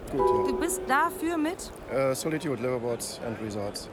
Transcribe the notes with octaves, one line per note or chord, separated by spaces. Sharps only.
F#4 G4 B4 G#5 B5